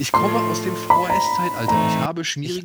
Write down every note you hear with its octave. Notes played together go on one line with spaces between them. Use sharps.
A2 F3 A3 C6
B5
A#5
A2 E3 A3 C4 D#4 A#5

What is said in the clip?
Ich komme aus dem VHS-Zeitalter. Ich habe schmieriges...